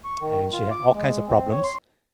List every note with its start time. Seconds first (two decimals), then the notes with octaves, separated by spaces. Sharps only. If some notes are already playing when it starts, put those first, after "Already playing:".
0.04 C#6
0.21 D#3
0.53 F4
0.71 D6
0.94 G#3
1.28 C4
1.51 C#5
1.64 C6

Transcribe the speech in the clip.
and she had all kinds of problems.